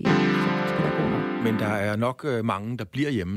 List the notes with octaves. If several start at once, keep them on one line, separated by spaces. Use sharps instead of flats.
D3 F3 G3 C4